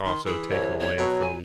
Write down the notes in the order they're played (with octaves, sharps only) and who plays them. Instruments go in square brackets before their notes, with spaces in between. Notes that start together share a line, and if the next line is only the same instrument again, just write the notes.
[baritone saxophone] D#3 [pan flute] C6
[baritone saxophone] E3 [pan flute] G#4
[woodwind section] C2 [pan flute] C#5
[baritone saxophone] E2 [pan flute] C#5
[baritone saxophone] B2 [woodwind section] F#3
[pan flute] G#5